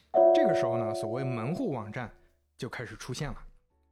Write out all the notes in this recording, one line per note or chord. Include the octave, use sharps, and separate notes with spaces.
F4 C#5 D5 E5 F#5